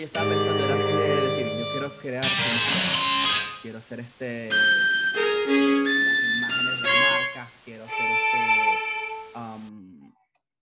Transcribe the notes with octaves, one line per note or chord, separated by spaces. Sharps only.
G#2 D#3 G4 D5
G3
A#2
G#4 C5
F2 F#3
C#3 C6
G#4 C5
G6
G#4 A#4
C#4 G#4
A6
F6
C#5 C6
A4 D7